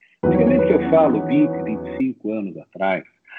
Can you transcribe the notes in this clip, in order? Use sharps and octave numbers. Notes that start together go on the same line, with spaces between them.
E2 D#3 F#3 B4
C#5
C#5
B4
B4
B3
C#4
D#4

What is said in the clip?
antigamente que eu falo 20, 25 anos atrás,